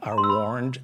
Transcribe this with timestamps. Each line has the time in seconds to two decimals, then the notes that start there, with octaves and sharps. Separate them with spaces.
0.12 A#5
0.18 C6
0.24 E6
0.29 B5